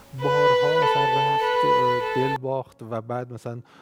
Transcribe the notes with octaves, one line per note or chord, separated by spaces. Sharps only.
B4
A4
B4
A4